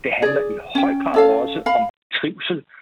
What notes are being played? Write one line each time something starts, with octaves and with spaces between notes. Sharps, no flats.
G#4 D5
C#4 G5
C#4 A4 F5
F5 B5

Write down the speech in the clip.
Det handler i høj grad også om trivsel